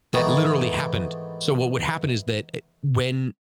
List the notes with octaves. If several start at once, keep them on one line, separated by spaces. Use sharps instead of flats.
G#2 D#3 E3 A3 B3